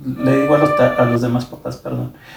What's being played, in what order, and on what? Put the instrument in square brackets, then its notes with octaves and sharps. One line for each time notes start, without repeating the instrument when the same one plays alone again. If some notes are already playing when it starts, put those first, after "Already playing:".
[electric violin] D5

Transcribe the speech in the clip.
le digo a, los, a, los, demás papás, perdón.